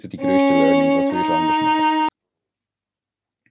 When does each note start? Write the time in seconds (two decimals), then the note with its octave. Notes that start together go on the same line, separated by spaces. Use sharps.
0.21 C#4
1.12 D#4